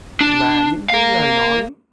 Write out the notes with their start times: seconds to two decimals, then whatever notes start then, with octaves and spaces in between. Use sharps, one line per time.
0.21 D4
0.90 A#4 F5